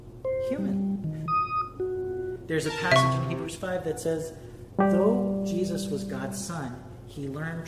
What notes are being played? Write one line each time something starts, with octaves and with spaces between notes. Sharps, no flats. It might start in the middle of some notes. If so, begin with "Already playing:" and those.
C5
G3
D#3
D#6
F#4
A#4 A5
C3 E5 C#6
G3 G4 D5